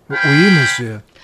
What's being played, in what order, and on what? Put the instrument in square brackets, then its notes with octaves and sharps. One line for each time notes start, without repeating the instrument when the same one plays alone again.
[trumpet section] C5 F5 G5 G#5 B5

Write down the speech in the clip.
Oui, monsieur.